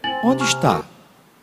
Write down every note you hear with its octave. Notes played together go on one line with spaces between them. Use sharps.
C4 G#5 A6 F#7
C3
G#5 C#6 F6
A#3 F#4 A4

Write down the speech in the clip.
Onde está?